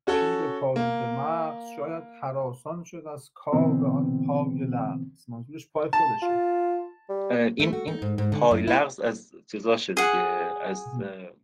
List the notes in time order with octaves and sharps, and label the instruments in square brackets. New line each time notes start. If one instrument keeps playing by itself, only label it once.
[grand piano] C#4 F#4 A4 C#5
A#3
[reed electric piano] B2 D3 E3 B3 C4
[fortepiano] A5
[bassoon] F4
G3
[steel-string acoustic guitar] A3
F#4
D#4
G#2
G#2
D3
F#2
E4
[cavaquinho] G#4 F#5